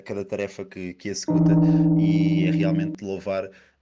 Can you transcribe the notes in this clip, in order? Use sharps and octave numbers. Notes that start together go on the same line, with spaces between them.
E3 D4 D#4